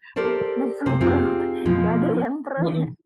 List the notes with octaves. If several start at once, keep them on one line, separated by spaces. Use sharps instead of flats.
G4 A4 A#4 C5 D5 A5
C3 C5
C4 D#4 F4 G4 G#4 C5
B2 F3 G#3 F4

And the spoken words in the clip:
MacBook Pro. Gak ada yang pro.